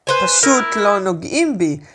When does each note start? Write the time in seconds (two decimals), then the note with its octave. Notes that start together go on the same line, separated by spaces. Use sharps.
0.07 B4 C5 G#5
0.43 E4 A#4